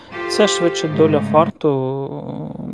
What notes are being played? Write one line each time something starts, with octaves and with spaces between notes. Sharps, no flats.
F4 G4 A4 C5
G#2 C#3 A3 D#4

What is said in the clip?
Це швидше доля фарту,